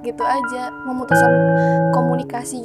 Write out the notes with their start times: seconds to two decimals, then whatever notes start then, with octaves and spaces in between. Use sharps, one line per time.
0.20 B5
0.44 F6
1.10 A1 E3 C#5 G#5 F#6 G6